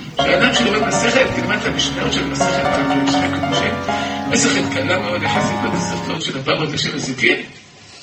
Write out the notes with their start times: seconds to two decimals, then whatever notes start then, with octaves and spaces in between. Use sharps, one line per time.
0.19 C#2 C#5 F5
0.56 C#2 D5 F#5
0.82 F5
0.93 F#3 D5 F#5
1.30 B2
1.66 C#2
2.04 C#2
2.40 F#3 C#5 F5
2.64 D5 F#5
2.77 C#3
2.90 D5 F#5
3.14 F#2 D5 F#5
3.43 F5
3.51 F#2 B4 D5
3.87 G#3 F5 G#5
4.25 C#3
4.62 G#2
4.99 G#2
5.25 G#5
5.35 G#3 D5 F#5
5.72 F3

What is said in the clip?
שאדם שלומד מסכת, תלמד את המשניות של מסכת בעקה, יש לכם קדושים, מסכת קלה מאוד יחסית למסכתות של הבבא ושל הזיקין,